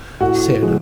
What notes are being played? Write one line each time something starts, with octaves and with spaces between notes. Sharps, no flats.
A2 F#4
F3 G#3